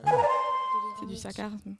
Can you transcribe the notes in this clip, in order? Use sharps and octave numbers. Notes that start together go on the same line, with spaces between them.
G#5
B4
A#5
D5
C6